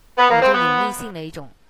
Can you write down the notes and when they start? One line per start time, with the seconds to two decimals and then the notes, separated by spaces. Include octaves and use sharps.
0.18 B3
0.30 A#3
0.42 C4
0.54 B3